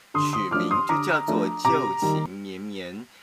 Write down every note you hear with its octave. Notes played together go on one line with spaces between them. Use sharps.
D3 C6 D#6
C6 D#6
F3 A3 D4 D6 F6
C6 D#6
D3 A#5 D6
F3 A3 D4
C3 A#5 D6
D#3 G3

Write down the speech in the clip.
曲名就叫做《旧情绵绵》。